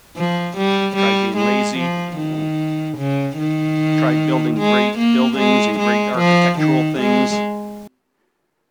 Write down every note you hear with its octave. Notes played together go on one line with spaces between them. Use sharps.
F3
G3
G3
G#3
F3
D#3
C#3
D#3
G#3
A#3
G#3
G#3
F3
D#3
G#3